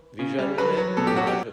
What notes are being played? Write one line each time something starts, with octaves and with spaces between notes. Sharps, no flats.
C#3
G3
F#3 B4
F#3
B2 A4
G4
F#3 F#4
G4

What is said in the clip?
vyžaruje do nášho